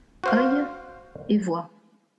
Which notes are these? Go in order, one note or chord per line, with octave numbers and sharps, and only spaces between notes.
F#4 C5 F5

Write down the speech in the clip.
œil et voix.